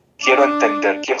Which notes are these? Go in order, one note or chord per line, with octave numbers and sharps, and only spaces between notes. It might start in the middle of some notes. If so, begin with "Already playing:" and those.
D4 D6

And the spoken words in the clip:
Quiero entender, quiero